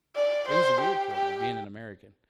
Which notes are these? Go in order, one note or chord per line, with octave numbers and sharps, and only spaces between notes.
D5
C5
G4
G4